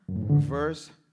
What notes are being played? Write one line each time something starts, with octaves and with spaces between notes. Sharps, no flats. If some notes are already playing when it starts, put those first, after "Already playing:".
F#2
A2
G#2
D3
E2